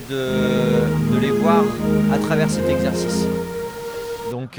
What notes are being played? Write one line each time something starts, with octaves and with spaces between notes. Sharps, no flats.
D#2 D#3 G#3 A#4
A#4
A#2 G#3 G#4
D#2 D#3 G#3 A#4
A#4
F2 F3 G#3 C5
A#4